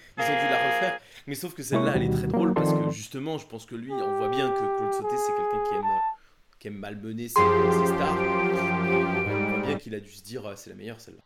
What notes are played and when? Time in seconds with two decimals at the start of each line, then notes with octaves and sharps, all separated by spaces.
0.18 F3 A#3 G#4
1.72 C3 G#3 A#3 E4 C#5 C#6
1.94 D2 B2 D#3 G3 F#4
2.33 F#3 A#3
2.56 D#3 F3 C4 A4 D5 C6
3.91 G4
5.02 G#4
5.83 A5
7.36 F#2 F3 G4 G#4 C6
8.20 D7
9.25 G#2 G3